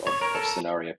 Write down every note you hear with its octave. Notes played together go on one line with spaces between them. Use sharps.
C#5
A#4
A4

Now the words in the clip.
of, of scenario